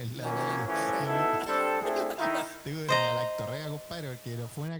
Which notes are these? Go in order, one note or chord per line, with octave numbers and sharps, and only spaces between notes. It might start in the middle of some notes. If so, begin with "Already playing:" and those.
F3 F#3 A#3 C#4
A2 E3 F3 C#4
B2 B3 D#4 E4 A4
G3 C4 D4 A4
A3 C4 D4 E4 G#4
D#3 D#4 E4
C5 D#5 A#5